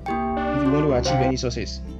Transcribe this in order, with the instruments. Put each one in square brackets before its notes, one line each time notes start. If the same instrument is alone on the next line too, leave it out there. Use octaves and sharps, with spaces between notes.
[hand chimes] A#3 G4 G5
[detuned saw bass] D4
[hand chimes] F#4
[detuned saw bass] C#2
[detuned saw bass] C3 [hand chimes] C5 F5 G5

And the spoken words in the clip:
if you want to achieve any success